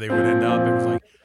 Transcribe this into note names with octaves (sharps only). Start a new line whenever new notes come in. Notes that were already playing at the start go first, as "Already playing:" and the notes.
A#2 F3 C4
A#2 F3 C4